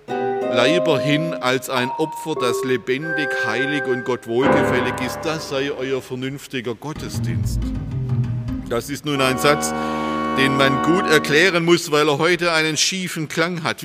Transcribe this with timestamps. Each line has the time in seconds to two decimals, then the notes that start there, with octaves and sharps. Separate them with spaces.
0.08 B3 F#4 G4
0.41 C4 C5 D#5
1.77 A#5
2.36 G4
3.01 G4 C5 G6
4.42 D2 G#2 C4 G4 B4
6.96 D#3
7.14 A#2
7.29 G2
7.43 A1
7.62 C4
7.75 D3
7.91 C3
8.09 A#2
8.24 D#3
8.48 C4
9.16 D#2 F#4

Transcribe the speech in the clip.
Leiber hin als ein Opfer, das lebendig, heilig und Gott wohlgefällig ist. Das sei euer vernünftiger Gottesdienst. Das ist nun ein Satz, den man gut erklären muss, weil er heute einen schiefen Klang hat.